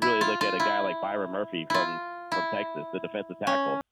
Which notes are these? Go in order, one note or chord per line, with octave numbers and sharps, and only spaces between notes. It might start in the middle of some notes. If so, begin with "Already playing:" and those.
E4
F4
F4
E4
E4 F4
E4
C#4